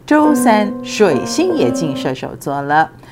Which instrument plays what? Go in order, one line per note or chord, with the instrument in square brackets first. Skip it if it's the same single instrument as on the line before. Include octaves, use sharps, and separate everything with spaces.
[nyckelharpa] B3 [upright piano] C5
[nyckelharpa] A#3 [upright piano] C5
[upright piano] C#5
C5
[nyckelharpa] C4 [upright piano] C#5
[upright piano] D5